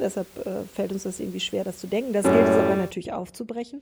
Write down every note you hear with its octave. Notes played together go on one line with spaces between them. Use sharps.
F#2 A2 G3 C#5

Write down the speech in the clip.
Deshalb äh, fällt uns das irgendwie schwer, das zu denken. Das gilt es aber natürlich aufzubrechen.